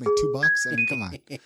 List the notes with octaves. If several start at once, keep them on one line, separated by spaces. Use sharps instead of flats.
G#4
G#6
D#7